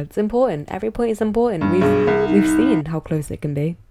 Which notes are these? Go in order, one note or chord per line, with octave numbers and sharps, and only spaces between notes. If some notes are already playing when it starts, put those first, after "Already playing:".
G2
B1 G2 G#4
C2
D#4